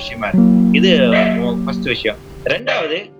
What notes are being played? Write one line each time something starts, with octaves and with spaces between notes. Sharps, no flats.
F#3 A#3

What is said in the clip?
விஷயமா இருக்கு. இது ஃபர்ஸ்ட் விஷயம். ரெண்டாவது